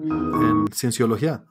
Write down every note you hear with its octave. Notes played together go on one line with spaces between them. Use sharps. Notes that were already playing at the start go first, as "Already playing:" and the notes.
Already playing: D#3
E2 D#6
D#3 C#6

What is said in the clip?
En Cienciología.